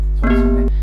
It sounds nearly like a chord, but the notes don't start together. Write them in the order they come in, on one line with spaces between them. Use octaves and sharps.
A#3 B3 G4